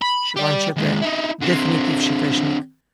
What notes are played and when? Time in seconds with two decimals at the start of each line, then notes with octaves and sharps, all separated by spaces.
0.02 B5
0.37 G4 D5
0.77 D#2 G#3
1.01 D#4 E4
1.41 D3 C4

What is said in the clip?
și va începe definitiv și veșnic